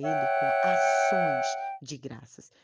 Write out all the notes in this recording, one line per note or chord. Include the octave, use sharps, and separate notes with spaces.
C#5 E5 F#5 G5